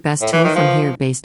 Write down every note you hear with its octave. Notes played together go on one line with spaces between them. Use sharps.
A2
E3
D#3
F3